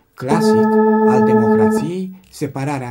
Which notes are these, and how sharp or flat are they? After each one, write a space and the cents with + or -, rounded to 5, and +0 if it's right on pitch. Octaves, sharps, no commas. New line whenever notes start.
A3 -15 A4 -30